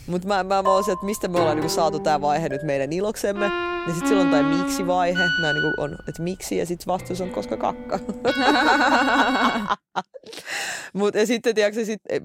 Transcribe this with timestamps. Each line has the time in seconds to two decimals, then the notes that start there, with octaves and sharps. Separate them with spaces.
0.65 D#5 B5 C6
1.36 A#2 D#3 F#3 F4 F#4 G5
1.62 G3
2.51 D5
3.37 F4
4.02 C#4
5.16 F#6
6.98 F2 B2 C5
7.21 A#3 B3 D4
8.28 C#5 F#6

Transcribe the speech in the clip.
Mutta mä, mä, mä olisin, että mistä me ollaan niinku saatu tämä vaihe nyt meidän iloksemme. Ja sitten silloin tämä miksi-vaihe, nämä niinku on, että miksi, ja sitten vastaus on koska kakka. Mutta ja sitten, tiedätkö, sit,